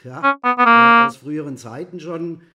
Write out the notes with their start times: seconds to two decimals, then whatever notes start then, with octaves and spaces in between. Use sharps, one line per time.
0.24 C#4
0.45 B3
0.58 B3
0.66 A#3